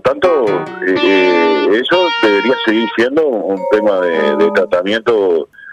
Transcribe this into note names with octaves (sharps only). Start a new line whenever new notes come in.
F#4 G#4 G5
D#3 F#3
F#3
D4
A#4
C5 C#5 A#5
B5
G#3 G#4 D5 A5 B5 D#6